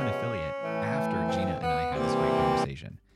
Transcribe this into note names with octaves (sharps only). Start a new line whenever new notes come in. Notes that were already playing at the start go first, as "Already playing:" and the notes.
Already playing: C3 F3 G#3 B3 C#4
A2 E3 A3
C4
B3
C3 E3 G3 A#3 C4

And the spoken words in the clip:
an affiliate after Gina and I had this great conversation,